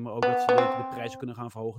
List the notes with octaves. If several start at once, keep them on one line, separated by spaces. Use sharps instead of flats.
B3
B3
C4